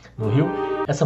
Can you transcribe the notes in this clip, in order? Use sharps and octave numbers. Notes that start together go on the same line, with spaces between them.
D3 G#3 D4 D#4 G4